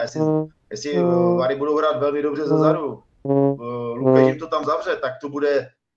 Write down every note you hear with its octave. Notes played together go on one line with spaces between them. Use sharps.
D#3
F3
D#3
C#3
C3